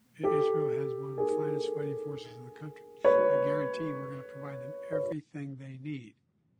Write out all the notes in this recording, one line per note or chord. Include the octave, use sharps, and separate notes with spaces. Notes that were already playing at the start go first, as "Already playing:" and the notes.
G4 A4
G#4 A#4
B4 C#5
B4 C#5